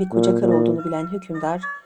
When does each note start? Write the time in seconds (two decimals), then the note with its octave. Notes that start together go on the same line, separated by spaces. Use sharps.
0.13 A#2
0.41 A#2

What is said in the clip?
bir koca karı olduğunu bilen hükümdar